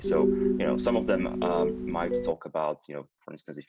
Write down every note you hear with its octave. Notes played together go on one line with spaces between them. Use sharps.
G3 B3 F#4 G4
A4
B4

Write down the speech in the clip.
So, you know, some of them um, might talk about, you know, for instance, if